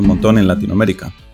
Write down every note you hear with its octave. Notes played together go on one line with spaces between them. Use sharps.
G#3